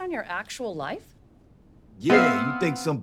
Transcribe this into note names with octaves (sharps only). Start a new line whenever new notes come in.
B3 C4 E5 F5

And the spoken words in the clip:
on your actual life? Yeah, you think some